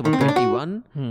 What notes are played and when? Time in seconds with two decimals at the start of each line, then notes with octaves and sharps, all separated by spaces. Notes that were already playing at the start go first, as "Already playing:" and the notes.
0.05 D#3
0.13 C4
0.21 C#3
0.28 D4
0.36 F#4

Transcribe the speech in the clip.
about 21,